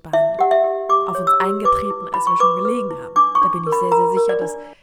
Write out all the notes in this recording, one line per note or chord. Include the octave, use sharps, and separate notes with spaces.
E4 E5
G4 F#5
E5
G4
G4 D6
C#5
E6
G4
B4 D6
E4
E4 B5
C#6
B4 D6
B4
E4
D4 D6
C#6
D4
A#4
B5
A#4 A#5
A#4
D5
D4